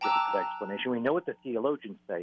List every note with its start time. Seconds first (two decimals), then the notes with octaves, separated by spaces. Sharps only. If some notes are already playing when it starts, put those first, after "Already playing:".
0.01 G5 A5 A#5 D6 E6 F#6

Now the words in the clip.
give a good explanation. We know what the theologians say.